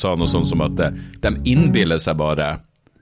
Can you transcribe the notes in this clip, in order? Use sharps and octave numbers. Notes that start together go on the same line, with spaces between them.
G#1 F#2 C#3
C#2
A2 D#3 E3 F#3